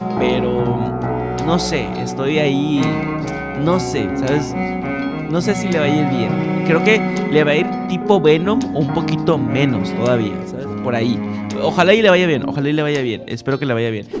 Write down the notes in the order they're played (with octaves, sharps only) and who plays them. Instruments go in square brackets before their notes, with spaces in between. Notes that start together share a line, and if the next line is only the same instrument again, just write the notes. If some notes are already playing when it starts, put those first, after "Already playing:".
Already playing: [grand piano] B2 F#3 [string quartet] G#3
[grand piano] B1
B2
[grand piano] B1 [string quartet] F#3
[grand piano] B1
B1
F#3
[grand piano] C#2 [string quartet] D#3
[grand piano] C#2 [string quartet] C#3
[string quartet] B2 [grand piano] F#4
[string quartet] C#3
[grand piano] C#2
[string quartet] B2
[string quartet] F#3 [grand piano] B3
[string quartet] C#3
[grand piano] C#2
[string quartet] D#3
[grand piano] B2 [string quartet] F#3
[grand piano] B2
D#3
B3
G#3
B3
G#3
F#2
[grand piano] D#3 [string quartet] G#3
[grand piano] F#2
[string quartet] C#3
[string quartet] F#3 [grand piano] G#3
[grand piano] G#4
[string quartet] G#2 [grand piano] G#4
[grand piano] G#3
G#3
G#3
C#3